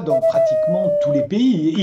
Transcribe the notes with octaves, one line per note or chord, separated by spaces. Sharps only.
E5
E5
E5
D#5
D5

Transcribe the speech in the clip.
dans pratiquement tous les pays,